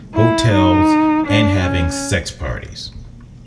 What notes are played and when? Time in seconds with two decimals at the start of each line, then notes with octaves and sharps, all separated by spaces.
0.15 E4
0.52 D#4
1.26 D4
1.64 C#4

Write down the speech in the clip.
hotels, and having sex parties.